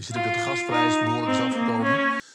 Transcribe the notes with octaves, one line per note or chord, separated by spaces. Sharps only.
F4
D#4
C4
A#3
C#4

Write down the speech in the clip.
Je ziet ook dat de gasprijs behoorlijk is afgekomen.